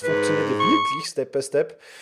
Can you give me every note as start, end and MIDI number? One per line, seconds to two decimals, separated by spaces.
0.04 0.79 44
0.04 0.43 71
0.60 1.03 85